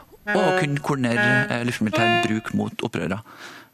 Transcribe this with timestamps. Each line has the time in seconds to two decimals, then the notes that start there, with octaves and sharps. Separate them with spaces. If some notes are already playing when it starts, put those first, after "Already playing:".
0.28 G#3
0.35 F#3
1.17 G#3
1.93 D#4
1.98 F4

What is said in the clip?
og å kunne koordinere luftmilitær bruk mot opprørere.